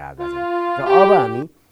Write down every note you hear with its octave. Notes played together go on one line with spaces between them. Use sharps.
F4
G4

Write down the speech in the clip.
आएका छन्। र अब हामी